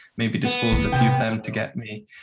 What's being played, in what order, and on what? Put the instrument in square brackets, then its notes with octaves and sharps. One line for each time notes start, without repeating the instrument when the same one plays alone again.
[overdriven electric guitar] B3
[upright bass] A#3 E4
[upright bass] C3 [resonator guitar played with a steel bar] G5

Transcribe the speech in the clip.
maybe disclosed a few of them to get me